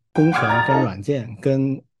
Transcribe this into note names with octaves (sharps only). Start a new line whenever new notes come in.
G5
F#5 G5 D6 D#6 F6 G#6
D5 A#5 A6
D#4 F4 A4